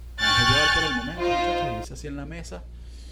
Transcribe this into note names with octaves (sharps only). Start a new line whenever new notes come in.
G5 G#5 C#6 F6 F#6 A6
D#4 F4 C5